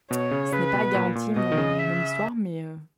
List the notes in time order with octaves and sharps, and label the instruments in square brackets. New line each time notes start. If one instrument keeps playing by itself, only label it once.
[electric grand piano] B2 [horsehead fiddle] C#5
[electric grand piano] C#3
[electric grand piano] C#3 [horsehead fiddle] B4
[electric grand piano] B2
A#2
A#2
[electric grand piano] B2 [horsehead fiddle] D#5
[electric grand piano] D#3
C#3
[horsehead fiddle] E5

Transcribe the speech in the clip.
Ce n'est pas garanti mon, histoire, mais euh,